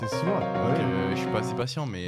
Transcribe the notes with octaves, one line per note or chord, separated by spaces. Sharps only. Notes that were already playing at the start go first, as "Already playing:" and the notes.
C5
C3 A#4 C#5
F#3 C5 D#5
F#3 C#5 F5
F#3 C#5 F5
C3 C#5 F5
C3
F#3
F#3
F#3
C3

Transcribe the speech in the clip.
C'est six mois. Donc Ouais. euh, je suis pas assez patient, mais.